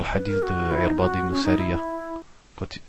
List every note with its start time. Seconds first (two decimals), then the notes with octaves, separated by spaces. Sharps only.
0.14 B4
0.28 A#4
0.43 F#4
0.71 E4
0.86 D#4
1.00 F#4
1.31 C#4
1.44 D#4
1.58 E4
1.72 E4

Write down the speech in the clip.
le hadith de Irbad ibn Sariya. Quand